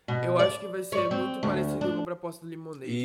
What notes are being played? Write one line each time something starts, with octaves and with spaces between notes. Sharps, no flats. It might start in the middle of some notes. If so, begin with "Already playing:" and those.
B2
D5
C#5 D5
C4
D2
D4